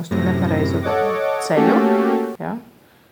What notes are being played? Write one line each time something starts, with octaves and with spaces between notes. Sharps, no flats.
F#2 A2 C3 A#6
A4 C#5 D#5 F#5 D6
A3 A#3 C#4 F#4 G4 A4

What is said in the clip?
uz to nepareizu ceļu, ja?